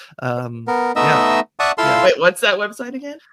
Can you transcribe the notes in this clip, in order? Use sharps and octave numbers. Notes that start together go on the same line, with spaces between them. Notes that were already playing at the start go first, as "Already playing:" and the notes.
B3 A#4
A3 B3 D#4 D#5 E5 E6
D5 E5 F#5 A5 C#6 D#6
E4 F4 A4 F5 C6 E6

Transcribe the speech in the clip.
um, yeah, yeah. Wait, what's that website again?